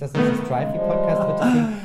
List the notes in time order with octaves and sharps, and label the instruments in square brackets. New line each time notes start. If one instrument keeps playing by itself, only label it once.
[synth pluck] D#3 A3 B3
[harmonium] C#3 G#3
F3 G3 G#3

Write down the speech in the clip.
dass es ein Strifey-Podcast wird. Deswegen